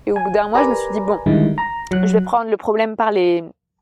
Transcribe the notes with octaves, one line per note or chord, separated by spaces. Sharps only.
G#5
G4 A#4 B4 D5 G#5 A#5
D3 D#3 G3 G#3 D#4 E4
A#5
F#3 F#6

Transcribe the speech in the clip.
Et au bout d'un mois, je me suis dit bon, je vais prendre le problème par les